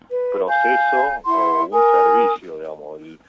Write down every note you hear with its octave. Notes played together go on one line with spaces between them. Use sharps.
B4
F5 G#5 G6
E4 F#5 C6
A#4 G#5 D#6